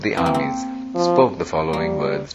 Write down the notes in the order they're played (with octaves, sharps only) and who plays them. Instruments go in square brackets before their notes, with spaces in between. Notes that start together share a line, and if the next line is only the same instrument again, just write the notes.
[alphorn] E3 [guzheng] C4
[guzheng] A#3
C4
[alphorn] F3
[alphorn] G3 [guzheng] A#3